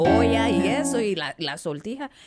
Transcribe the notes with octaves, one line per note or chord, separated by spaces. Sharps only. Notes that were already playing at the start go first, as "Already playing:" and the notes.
F2 C4 C#4 E4 F#5 G5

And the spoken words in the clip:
olla, yes, y la, la sortija.